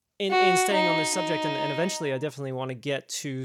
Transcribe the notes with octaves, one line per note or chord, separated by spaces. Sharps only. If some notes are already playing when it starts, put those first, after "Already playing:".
F#4
D#4
D#4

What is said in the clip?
in in staying on this subject, and, and eventually, I definitely want to get to